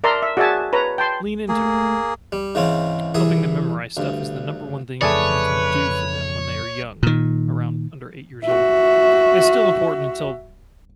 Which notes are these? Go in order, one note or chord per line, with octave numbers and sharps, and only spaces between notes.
A#4 D5 E5 A5 A#5 C6
E5
F#4 G#4 D5 E5 G#5 A5
B4 C#5 A#5
G5 A5 C6
A3 A#3 G#4
G3
G#2 C#3 E3 C4 C#4
C2 E3 G#4 E5 D#6
D2 G2
F2 C#3 E3 A3 G#4 B4 C#5 D5
A#2 D#3
F#4 E5